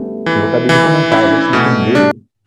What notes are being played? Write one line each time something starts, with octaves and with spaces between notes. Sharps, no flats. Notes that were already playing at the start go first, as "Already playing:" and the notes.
Already playing: G3 A3 B3 C#4 D4
E3
E3
C#4 E4
D4
C#4
B2 A3
G3 D4